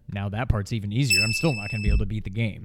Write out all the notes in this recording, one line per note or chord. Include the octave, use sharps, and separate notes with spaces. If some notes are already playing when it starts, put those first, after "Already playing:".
E7